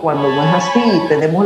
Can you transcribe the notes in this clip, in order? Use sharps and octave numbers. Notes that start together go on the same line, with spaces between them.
C#5 G#5 A5 B5